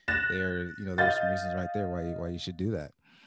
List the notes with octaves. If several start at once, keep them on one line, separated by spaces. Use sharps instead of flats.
F#6 A6 A#6 E7
D#5 F5 G6 A6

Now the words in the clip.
there you know there's some reasons right there why you, why you should do that.